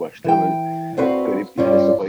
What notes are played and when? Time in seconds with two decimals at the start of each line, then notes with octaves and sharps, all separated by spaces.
0.24 E3 G5
0.97 D2 C4 F#4 B4 F5
1.57 G2 G3 C#4 F4